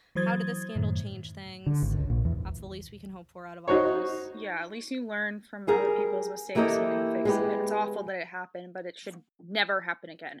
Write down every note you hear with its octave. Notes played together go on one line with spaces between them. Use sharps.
E3 F#3 C5 D#6 G#6 A6
F#2 A2 D#3
D3
G#1
C#2
A#1
E2
D#4 F#4 C5 C#5
G3 G#4 A#4
E3 A#3 E4 G4 A4 D#5
G#3 B3 G4